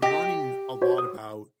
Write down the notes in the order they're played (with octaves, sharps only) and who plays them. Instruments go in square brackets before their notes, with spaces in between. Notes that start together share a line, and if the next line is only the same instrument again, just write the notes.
[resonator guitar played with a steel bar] G4 [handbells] D#5 G5 A#6
[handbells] F#4 C5 C#5
D#6